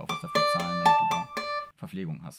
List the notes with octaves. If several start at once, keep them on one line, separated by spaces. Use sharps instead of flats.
D6
D5
D5
A5
D6
D5